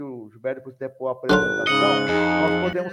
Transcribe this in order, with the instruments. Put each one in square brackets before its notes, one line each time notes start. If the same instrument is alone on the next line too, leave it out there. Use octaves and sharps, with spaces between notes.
[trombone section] G#1 [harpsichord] D3 F#3 F4 [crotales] F#6
[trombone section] G#2 C#3 [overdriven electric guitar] D#5 [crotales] C#7 F#7
[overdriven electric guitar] F2 [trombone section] D#4 G#4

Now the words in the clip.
o Gilberto puder pôr a apresentação, nós podemos